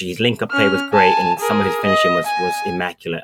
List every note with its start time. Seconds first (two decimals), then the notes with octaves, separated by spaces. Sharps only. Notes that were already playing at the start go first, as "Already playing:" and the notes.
0.51 C#4 F6
0.93 G#5 A5
1.40 G#4 A#4
1.85 D#5
2.27 G#5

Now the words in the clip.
His link up play was great, and some of his finishing was was immaculate.